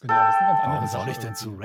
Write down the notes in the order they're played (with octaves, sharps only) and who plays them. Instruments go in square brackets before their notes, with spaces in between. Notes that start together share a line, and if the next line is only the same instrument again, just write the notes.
[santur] A4 G5